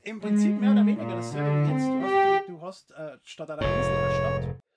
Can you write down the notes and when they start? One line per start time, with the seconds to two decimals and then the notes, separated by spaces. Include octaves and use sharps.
0.22 G#3
0.60 G#3
0.99 A#2
1.36 D3
1.71 C4
2.04 G4
3.61 F1 G#2 C#5